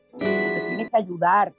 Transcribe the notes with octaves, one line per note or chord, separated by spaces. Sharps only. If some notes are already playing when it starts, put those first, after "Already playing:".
F3 G3 D4 E4 F#4 G#4 B6